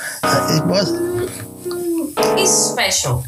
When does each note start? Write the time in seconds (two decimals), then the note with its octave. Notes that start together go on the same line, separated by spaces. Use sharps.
0.23 B1 F#2 D#4 D#5 F#5
2.17 D3 G#3 A3 B3 D#4 A4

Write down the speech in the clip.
Uh, it was. It's special.